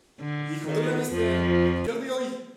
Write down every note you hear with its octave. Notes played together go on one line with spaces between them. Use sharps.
D3
D#3
F2 F3